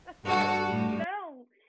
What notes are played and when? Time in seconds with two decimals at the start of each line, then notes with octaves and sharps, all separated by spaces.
0.24 G2 F#4 A4
0.67 A2 G3